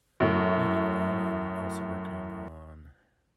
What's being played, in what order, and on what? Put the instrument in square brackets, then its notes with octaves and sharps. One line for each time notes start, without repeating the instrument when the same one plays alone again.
[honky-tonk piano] F#2 A2